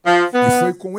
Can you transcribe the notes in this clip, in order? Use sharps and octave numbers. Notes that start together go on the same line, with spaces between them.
F3
B3